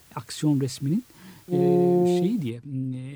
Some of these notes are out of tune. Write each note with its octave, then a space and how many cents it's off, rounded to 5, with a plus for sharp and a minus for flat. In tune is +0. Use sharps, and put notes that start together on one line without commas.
F3 +25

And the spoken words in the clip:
aksiyon resminin e, şeyi diye e,